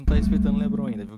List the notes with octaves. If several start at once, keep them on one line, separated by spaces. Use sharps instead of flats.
G3 A3